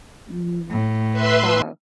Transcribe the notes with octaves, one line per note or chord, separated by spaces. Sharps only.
A2
B4 E5 C6